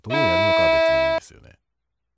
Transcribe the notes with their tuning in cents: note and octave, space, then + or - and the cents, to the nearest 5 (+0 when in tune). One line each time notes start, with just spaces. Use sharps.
E4 -20